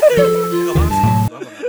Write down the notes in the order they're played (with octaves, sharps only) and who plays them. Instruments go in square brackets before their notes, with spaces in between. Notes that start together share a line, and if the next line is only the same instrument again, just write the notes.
[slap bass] F3 [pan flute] A4
[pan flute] F4
[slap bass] D#2 D3 D#3
[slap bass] G2 [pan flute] A5
[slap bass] A2 C3 F#3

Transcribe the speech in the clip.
ya nggak apa-apa sih nggak apa-apa